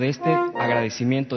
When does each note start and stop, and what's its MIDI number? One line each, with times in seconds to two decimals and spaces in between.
0.21 0.46 65
0.54 0.80 37
0.54 0.80 46
0.54 0.80 58
0.54 0.80 72
0.54 0.80 82